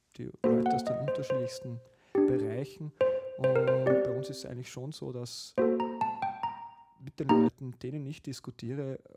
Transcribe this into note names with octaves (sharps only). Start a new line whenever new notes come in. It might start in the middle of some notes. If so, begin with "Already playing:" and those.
A#3 F#4 A4 C5
F#5
D#5
C5
C5
D4 G4
C5
C5
A#4
C5
C4 G4 D5
A#3 F#4 A4 C5
A#5
A5
G5
A#5
A#3 D#4 G4 A#5